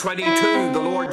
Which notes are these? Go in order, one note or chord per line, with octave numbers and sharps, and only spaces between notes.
E4
C4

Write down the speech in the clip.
22, the Lord